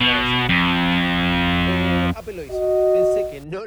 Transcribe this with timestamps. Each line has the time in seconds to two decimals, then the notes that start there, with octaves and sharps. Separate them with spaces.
0.01 B2
0.49 F2
2.50 F#4 D#5